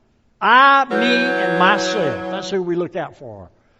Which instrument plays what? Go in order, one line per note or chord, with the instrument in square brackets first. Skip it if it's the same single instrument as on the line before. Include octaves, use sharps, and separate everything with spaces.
[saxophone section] E3 F#3 [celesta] B4 G6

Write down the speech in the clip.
I, me, and myself. That's who we look out for.